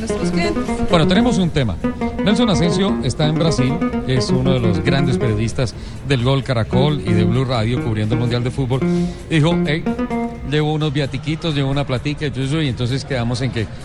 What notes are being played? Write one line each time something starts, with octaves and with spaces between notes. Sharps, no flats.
G#3
F3
F3
G#3
B3
A#3
A#3
G#3
F#3
A#3
B3
A#3
B3
A#3
B3
A#3
G#3
F#3
A#2
B2
D3
G#3
B3
A#3
B3
A#3
G#3
F#3
F#3
F3
D#3
F3
F3
F#3
G#3
F#3
F3
D#3
D#3
F3
F3
A#3
B3
A#3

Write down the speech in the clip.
nuestros clientes. Bueno, tenemos un tema. Nelson Asensio está en Brasil, es uno de los grandes periodistas del Gol Caracol y de Blue Radio cubriendo el Mundial de Fútbol. Dijo, hey, llevo unos viatiquitos, llevo una platica, y entonces quedamos en que